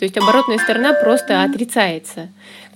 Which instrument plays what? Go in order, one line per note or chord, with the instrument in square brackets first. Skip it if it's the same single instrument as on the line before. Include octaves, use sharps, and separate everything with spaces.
[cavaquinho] B5 C#6 D6
[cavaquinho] F4 [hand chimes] G6 A6
[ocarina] D5
C#4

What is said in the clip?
То есть оборотная сторона просто отрицается.